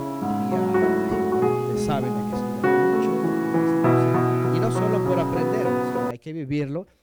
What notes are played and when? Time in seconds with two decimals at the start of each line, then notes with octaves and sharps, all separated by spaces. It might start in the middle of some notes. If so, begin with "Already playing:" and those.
Already playing: C#3 E4
0.21 G#2
0.51 F#3
0.74 F#4
0.81 A3 E4
1.11 A3 F#4
1.32 F#4
1.42 B2 G#4
1.73 G#3
2.02 G#3
2.32 B3
2.63 C#3 F#4
2.93 A3
3.23 E3
3.54 E3
3.84 B2 E4
4.14 B2
4.44 B2
4.75 F#3
5.05 C#3
5.35 B3
5.65 B3
5.95 B3